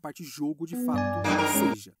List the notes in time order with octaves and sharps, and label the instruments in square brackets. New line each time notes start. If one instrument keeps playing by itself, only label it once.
[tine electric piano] B3
G2 D5 G#5
[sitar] F#2 A2 A#3 [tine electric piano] D#4
[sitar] A#4
[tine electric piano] G#3 C#4 D#4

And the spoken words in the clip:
parte jogo de fato seja.